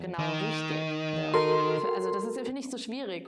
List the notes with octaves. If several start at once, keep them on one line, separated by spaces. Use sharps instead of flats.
D#3
F#4 A4 A#4 C6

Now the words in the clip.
genau richtig. Ja. Also das ist, finde ich, so schwierig.